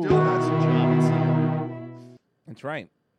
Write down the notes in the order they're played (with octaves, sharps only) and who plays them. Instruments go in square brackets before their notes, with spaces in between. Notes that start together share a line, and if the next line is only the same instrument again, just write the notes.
[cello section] B2 E4 [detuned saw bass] D#3 [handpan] F#4